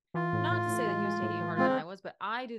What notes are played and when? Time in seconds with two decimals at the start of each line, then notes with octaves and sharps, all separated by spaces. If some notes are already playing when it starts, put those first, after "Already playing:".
0.14 E3 F4
0.33 A2
0.50 A2
0.68 A2
0.86 G#3
1.04 G#3
1.23 A2
1.41 E3
1.58 G#3 C4